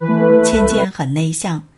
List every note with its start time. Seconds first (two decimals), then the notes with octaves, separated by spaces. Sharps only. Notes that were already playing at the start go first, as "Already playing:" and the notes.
Already playing: E3 B4
0.08 A3
0.30 A3
0.52 C2